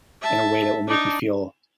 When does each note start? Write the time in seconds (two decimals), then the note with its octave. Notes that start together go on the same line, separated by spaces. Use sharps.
0.21 E5 A5
0.87 D4 D#4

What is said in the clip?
in a way that will make you feel